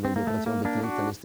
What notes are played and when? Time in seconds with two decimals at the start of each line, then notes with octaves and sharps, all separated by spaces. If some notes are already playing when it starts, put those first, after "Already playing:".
0.05 C4
0.16 A#3
0.27 A3
0.46 A#3
0.65 A#3 D4
0.83 D4 F#4